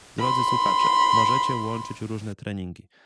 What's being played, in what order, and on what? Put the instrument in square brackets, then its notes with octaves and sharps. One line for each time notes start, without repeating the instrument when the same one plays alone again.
[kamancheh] B5 C6